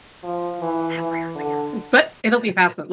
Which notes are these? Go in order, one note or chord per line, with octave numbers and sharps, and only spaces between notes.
F3
E3
E3
D3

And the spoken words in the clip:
That rarely happens, but it'll be fascinating.